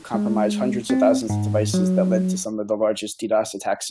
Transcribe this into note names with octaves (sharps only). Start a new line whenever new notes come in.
G#3
C4
G#2
F#3